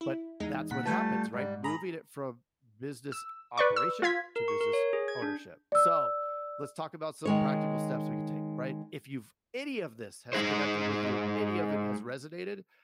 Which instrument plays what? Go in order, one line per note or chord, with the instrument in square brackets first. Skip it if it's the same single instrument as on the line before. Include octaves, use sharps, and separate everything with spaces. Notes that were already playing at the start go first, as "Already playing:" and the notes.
[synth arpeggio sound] E4
E2 G#3 D#4
[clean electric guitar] A#2 [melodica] F#5 [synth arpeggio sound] B6
[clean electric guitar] G3 A3 F4 [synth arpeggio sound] B4 F#5 G#5 [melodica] A5
[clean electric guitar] G#2 [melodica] G3
[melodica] G#4 B5 [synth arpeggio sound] A#5
[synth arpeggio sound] E6
B4 D5 C#6
E6
F4 F5 G#6 B6
[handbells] A#4
C#6
A#4
C#5
G#4
G#6
D4
[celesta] D5 E6
[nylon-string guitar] D#3 G#3 C#5
[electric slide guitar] G#3 D#4 G#4 C5